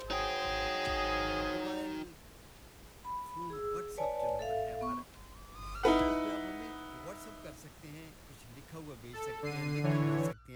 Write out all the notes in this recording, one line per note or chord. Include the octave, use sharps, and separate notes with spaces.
F#3 D#4 G#4 G5
B5
G#4 E6
B4 C#5 D5 G#5 A5
A4 E5 F5
B3 C#6
D#4 E4 B4 F#5
A4
D3 C7 D#7
D3 E3 C#5